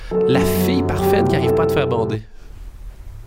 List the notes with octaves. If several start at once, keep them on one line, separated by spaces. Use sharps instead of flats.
F#3 A4
F#2
F#3
F#2
F#3 G4
C2
C3 A4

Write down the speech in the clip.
la fille parfaite qui arrive pas à te faire bander.